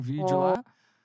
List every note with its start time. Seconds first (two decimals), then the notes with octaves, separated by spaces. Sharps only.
0.20 F#3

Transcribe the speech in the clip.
vídeo lá,